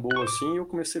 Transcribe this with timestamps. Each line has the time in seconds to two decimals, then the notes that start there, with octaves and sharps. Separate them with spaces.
0.11 F#6
0.16 C#6
0.22 C5
0.27 D6